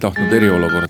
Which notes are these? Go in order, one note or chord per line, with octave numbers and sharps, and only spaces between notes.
G#3 A6
F6
F6